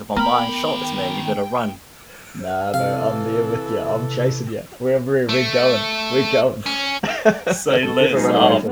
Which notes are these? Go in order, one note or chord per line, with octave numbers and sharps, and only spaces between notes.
D#3 B3 A#4 G5 B5
C3 E3 A4 F5
A3
C#4
A4
F#3 G#3 C#4 D#4 G#4